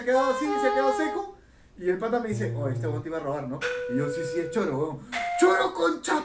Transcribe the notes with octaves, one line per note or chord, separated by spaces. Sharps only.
C5
G#4
A#2
B4
F5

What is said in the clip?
ha quedado así, se ha quedado seco, y el pata me dice, oh, este huevón te iba a robar, ¿no? Y yo, sí, sí, es choro, huevón, choro concha